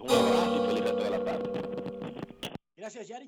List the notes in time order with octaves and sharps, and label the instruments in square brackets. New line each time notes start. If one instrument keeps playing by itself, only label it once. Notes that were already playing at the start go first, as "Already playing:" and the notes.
[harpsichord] G2 A#3 C#4 B4 G5 D#6